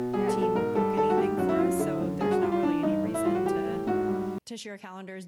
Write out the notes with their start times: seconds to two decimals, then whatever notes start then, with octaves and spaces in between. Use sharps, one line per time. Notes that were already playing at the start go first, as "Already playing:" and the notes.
Already playing: B2
0.14 G3 G#4
0.27 A4
0.35 B2
0.41 A4
0.55 G#2 A#4
0.75 G3 A4
0.97 D#3 A4
1.10 F#4
1.17 G#2 G4
1.38 F#2 F#4
1.49 E4
1.58 F#3 F4
1.79 D3 E4
2.00 F#2
2.21 G2 G#4
2.31 F#4
2.42 G3 F4
2.52 F4
2.62 E3 D4
2.83 G2 D#4
3.03 A2
3.14 E4
3.25 G3 F4
3.35 F#4
3.45 E3 G4
3.66 A2
3.87 G#2 F#4
4.08 G3